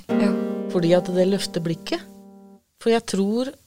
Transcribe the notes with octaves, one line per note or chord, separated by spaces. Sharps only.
G3 G#3 A#3 C4 G4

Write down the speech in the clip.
Ja. Fordi at det løfter blikket. For jeg tror,